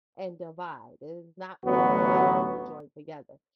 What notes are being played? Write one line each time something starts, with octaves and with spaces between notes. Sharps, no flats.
A1 D2 F#3 B3 F#4